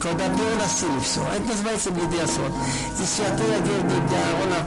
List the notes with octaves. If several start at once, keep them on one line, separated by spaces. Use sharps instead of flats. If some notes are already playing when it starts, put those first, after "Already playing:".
F2 G#2
F#2
F#2 A2
C#3
G#2 B2
A2 C#3
B2 D3
B2 D3
A2 C#3
G#2
F#2
F#2
A2